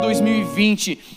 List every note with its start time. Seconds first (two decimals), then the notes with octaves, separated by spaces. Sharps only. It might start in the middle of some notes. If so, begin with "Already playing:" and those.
Already playing: A#2 C#5 F5
0.11 A#3 C#4